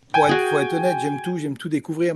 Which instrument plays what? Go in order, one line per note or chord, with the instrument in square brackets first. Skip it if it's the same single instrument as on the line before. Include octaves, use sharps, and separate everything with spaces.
[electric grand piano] G5 G#5
[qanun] F#4 G#4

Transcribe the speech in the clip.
Pour être, faut être honnête, j'aime tout, j'aime tout découvrir.